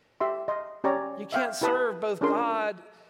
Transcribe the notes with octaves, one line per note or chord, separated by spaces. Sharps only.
G4 E5 C6
D#5 C6
C#4 G4 C#5 D5 A#5
E5 F5 G5
E4 G4 B4 A5 B5 D#6
C#4 D4 F4 G#4 A#4 C6